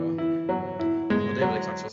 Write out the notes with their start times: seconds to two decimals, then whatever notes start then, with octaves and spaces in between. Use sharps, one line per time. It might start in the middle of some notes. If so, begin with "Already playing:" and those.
Already playing: E3
0.18 E4
0.49 F#3
0.79 E4
1.10 G#3
1.41 F#3